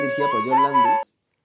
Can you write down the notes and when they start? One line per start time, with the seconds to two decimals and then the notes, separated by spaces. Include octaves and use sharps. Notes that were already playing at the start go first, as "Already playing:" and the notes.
Already playing: C#5
0.21 B5
0.31 C#6
0.52 A5
0.58 B5
0.73 B5
0.85 A5